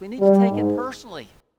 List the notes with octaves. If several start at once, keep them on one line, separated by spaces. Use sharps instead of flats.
G3
G#2